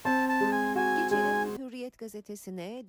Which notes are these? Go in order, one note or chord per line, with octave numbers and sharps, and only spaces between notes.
C4 A5
A5
G#3
G#5
F#4 G#5
G#3 G#5